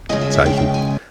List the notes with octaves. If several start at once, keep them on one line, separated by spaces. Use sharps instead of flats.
C#3 G#3 C#4 D#5
E5
E5
G5
G5
G#5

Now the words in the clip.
Zeichen,